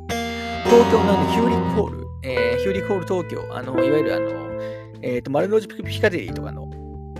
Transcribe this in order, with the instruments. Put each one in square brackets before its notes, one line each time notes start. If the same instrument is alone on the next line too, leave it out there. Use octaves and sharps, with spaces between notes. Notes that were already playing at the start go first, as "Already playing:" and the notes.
[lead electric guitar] F2 F5 [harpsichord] A#3
[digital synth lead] F#2 [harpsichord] G3 C#4 [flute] A#5
[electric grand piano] B4
E4 C5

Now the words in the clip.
東京のあのヒューリックホール、えー、ヒューリックホール東京、あのいわゆるあの、えーと、丸の内ピカデリーとかの